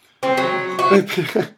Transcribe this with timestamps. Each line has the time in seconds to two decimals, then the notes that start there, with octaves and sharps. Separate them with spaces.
0.23 C4
0.37 F#3
0.79 F#4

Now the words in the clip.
Oh, nice.